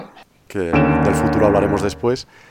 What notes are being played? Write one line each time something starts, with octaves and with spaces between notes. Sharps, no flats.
D#2 D3 C#4 D7 E7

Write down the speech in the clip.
que el- del futuro hablaremos después,